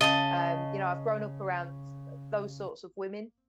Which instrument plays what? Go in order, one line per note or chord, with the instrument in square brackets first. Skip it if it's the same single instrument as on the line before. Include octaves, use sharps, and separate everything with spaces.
[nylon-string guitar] C#3 [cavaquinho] D#5 A5 D#6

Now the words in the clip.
Um, you know, I've grown up around those sorts of women